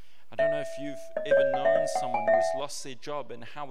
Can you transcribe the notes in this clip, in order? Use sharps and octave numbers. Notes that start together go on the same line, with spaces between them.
E5
D#5
C#5
D#5
F#5
E5
D#5
F#5
G#5
E5
F#5